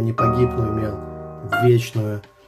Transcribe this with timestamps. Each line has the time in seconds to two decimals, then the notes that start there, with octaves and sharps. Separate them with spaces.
0.18 D#2 D#3 F#3 D#5 D#6
1.52 F5 F6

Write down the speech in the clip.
не погиб, но имел вечную